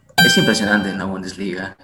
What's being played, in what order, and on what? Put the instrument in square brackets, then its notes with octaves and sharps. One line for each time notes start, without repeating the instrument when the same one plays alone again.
[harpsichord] G5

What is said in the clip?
es impresionante en la Bundesliga.